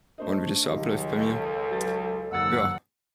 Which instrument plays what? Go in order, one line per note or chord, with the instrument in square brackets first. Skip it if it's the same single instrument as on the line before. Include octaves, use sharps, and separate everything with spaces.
[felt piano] A3 C5 D#5 [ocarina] D4
[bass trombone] C#2 [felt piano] D#3 F#3 G3 [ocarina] D#5
[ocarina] A4
[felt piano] F#3 B4 A6
[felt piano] F#1 D#2 A6 [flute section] F#5 E6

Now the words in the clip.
und wie das so abläuft bei mir. Ja,